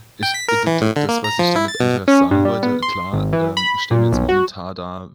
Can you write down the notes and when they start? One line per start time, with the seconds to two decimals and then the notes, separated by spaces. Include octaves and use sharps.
0.23 G5
0.34 B6
0.48 A#4
0.67 E3
0.81 A2
0.96 D3
1.09 A#3
1.24 A#5
1.39 F3
1.56 E4
1.68 A6
1.80 B2
2.08 C#4
2.31 G2
2.45 G3
2.63 B3
2.82 C6
3.13 G#1
3.33 E3
3.57 B5
3.91 A#2
4.12 B1
4.29 F#4